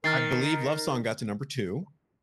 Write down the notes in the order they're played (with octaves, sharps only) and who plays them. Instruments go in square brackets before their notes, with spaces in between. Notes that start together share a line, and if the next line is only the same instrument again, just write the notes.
[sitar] D#3 [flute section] A#4 [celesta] F6 A6 C7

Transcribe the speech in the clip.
I believe Love Song got to number two.